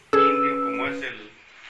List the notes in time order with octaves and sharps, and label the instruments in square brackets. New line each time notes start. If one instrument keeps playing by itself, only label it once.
[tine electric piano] C#4 B4 [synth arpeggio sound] G#4 A4 [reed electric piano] E6